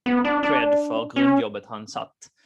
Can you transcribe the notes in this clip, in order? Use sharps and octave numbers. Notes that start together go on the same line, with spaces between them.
B3
D4
D4
C#4